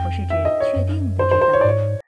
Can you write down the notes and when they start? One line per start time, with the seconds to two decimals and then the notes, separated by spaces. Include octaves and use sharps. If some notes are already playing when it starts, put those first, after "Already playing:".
Already playing: F2 G5
0.30 E5
0.45 D#5
0.60 C#5
0.76 F#2
1.19 C5
1.31 C5
1.42 C5
1.53 C#5
1.61 D5
1.64 G#2 C#5